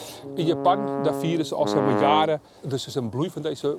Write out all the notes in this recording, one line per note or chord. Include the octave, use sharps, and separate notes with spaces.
C#3
G#2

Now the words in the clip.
In Japan, daar vieren ze al zeg maar, jaren, dus is een bloei van deze,